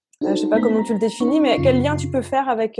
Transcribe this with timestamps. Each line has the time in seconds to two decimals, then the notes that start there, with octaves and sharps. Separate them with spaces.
0.21 D4 D#4 F#4 A4 C5
0.54 A3 B3 A#5 B6
0.79 A#5
1.20 C#4 D#4 C#6
1.55 F#2 C#3 F4 C7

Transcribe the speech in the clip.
Euh, je sais pas comment tu le définis, mais quel lien tu peux faire avec